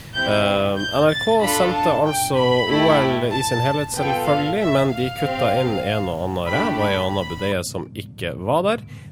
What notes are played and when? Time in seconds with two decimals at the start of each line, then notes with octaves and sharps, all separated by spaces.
0.14 C4 E4 G4 G6
0.77 G6
1.09 A6
1.41 D4 F4 A4 B5
1.74 A5
2.05 G5
2.36 B5
2.69 A3 E4 G4
3.31 A5
3.95 B3 F4 A4 G5
4.26 F5
4.59 E5
4.90 F5
5.22 C4 G4
6.48 A3 D4 G4 B5
6.80 B5
7.12 B5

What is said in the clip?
Eh, NRK sendte altså OL i sin helhet, selvfølgelig, men de kutta inn en og annen ræv og en annen budeie som ikke var der.